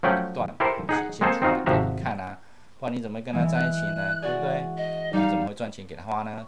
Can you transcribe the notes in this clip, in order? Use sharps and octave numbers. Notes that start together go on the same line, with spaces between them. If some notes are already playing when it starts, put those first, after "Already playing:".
F3 F#3 A3 C#4 F#5 G5
E4 G4 A4 A#4 C5
D#4 G#4 F#5
G#3 A#3 C4 G#4 A4 C5
C4 D#4 F4 F#4
G#1 C3 F3 F#4 E5 A#5
E3 G#3
F#6
F#4 G#4 D5
D#5
G3 D#4 F5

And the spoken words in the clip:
段，哈，显现出来给你看啊，不然你怎么跟他在一起呢？对不对？你怎么会赚钱给他花呢？